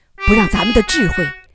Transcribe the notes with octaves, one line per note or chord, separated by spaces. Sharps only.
G4
G#4
F#4
F#4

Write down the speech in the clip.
不让咱们的智慧